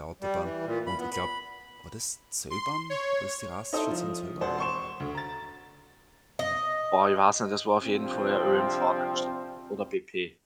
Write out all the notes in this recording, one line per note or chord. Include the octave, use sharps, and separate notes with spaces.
G3
E3
A#2
B5
B3
B5
C6
C#5
D#4 E4 A4 C5 D#5 D#6
F3
E1 C5 D5 F#5
C6 C#6 E7
D2
A#5 A6
D#5
A#1 C3 F3 G3 C4